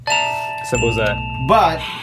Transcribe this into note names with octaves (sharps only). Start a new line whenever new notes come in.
D5 E5 A5 A#5 E7
B1 A2 E7 F7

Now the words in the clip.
Simple as that. But